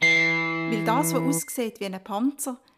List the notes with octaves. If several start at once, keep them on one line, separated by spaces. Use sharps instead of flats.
E3 C7